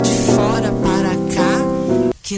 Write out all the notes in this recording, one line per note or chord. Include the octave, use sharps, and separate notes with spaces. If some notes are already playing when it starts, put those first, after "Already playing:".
Already playing: B2 G3 A#3 C#4 E4
B2 G3 A#3 C#4 E4
E3 G3 C4
E3 G3 C4
A#2 F#3 B3 E4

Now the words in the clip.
de fora para cá que